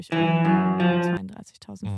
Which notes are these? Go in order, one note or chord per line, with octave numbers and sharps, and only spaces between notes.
E3
F#2
F3